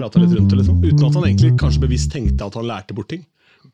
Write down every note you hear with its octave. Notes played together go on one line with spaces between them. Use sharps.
F3
G2
F2
D3
G2
B2
D2
C2